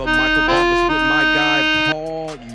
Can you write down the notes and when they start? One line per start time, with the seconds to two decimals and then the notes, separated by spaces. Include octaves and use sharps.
0.07 D#4
0.48 C4 F4
0.89 D#4